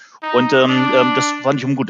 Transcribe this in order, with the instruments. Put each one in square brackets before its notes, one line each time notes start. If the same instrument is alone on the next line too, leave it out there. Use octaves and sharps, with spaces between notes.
[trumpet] D#4
D4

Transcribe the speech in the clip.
Und ähm, ähm, das fand ich gut.